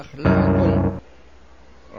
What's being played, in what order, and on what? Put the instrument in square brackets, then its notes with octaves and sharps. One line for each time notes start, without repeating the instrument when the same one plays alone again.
[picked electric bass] C2 F#2